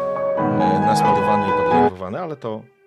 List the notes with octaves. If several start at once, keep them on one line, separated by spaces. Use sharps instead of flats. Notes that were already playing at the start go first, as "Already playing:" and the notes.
Already playing: C#3 F#3 B3 C#5 D#5 C#6
C#5 C#6
G#2 D#3 B3 B4 B5
G#5
G#5
G#5
B4 B5
G#5
B4 B5
B2 G#3 B3 G#5